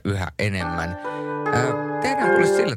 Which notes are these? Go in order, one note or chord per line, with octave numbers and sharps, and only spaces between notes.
D4 G5
D3 B4
G#4
G3 F4 C5